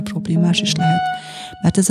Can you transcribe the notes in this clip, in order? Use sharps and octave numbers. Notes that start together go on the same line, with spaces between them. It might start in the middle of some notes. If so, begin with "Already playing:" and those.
Already playing: G#3
G#3
A3
G#3
D#3
F#5